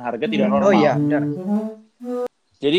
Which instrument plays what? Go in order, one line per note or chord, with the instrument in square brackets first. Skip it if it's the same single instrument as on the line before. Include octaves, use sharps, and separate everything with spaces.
[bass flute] A3
G#3
G#3
D3
F#3
G#3
A3
B3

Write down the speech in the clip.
harga tidak normal. Oh iya, benar. Jadi